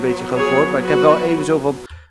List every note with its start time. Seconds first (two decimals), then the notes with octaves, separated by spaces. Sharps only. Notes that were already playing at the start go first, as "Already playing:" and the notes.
Already playing: F#3 B3
0.37 G#4 C#5
0.82 F#4 B4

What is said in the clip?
beetje een groot woord, maar ik heb wel even zo van,